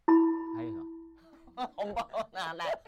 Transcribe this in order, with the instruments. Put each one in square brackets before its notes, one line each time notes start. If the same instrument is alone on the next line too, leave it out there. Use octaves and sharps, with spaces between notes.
[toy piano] E4 B5